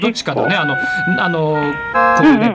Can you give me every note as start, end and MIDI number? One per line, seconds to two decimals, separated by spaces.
0.45 1.34 78
1.54 1.92 70
1.94 2.20 58
1.94 2.20 72
1.94 2.35 80
1.94 2.20 88